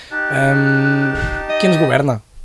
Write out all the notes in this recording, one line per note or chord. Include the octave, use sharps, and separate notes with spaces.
D#4 G4 A5 F#6
D#5